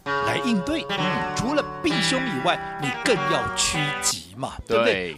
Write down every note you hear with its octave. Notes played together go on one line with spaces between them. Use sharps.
C#3
G3
D3 F#3
E3 G3
B3
A#3
G3
F#3 A#3
G3 B3